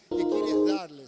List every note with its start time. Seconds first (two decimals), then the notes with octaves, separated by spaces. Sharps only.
0.11 D#4 F4 A#4
0.32 G#4 C5
0.42 D#4
0.52 G#4 C5